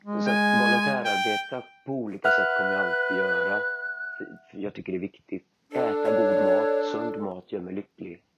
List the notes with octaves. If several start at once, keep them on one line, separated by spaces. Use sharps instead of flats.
G#3
G#5
G5
B4 E5 F#5 F6 F#6
D4 A4
C#5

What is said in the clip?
Så att volontärarbeta på olika sätt kommer jag alltid göra. För, för jag tycker det är viktigt. Äta god mat, sund mat gör mig lycklig.